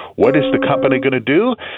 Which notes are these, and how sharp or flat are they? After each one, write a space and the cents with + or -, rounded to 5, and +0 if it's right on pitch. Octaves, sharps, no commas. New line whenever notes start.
C#4 +0 C5 +0